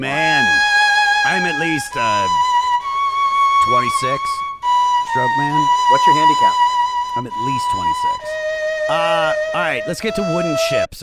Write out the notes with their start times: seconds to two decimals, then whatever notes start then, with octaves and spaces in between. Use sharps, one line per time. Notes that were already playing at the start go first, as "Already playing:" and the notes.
0.15 G#5
1.94 B5
2.84 C#6
4.64 B5
5.09 A#5
5.54 B5
7.34 B5
8.23 D#5
10.03 E5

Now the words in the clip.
man. I'm at least uh, 26 stroke man. What's your handicap? I'm at least 26. Uh, all right, let's get to wooden ships.